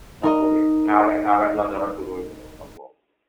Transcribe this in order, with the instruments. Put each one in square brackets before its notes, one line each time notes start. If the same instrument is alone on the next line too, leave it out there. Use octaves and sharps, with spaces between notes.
[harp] D#4 A#4 D#5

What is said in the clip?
nopo ngawek-ngawek lo cara suruh nopo.